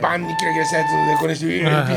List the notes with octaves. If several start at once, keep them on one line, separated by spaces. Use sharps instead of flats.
A5
A5